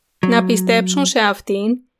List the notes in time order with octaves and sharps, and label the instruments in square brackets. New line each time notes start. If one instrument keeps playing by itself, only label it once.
[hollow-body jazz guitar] F#3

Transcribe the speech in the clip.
να πιστέψουν σε αυτήν